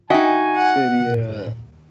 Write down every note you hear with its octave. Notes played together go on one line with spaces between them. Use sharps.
D#4 F#4 D#5 E5 G5 G#5
F#5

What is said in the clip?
que seria